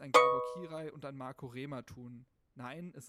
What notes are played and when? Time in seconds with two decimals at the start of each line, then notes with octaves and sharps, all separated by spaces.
0.14 B4 D#5 C#6